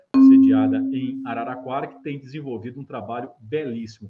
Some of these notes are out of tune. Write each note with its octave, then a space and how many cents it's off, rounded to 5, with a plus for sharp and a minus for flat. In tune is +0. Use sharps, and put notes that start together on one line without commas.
C4 +40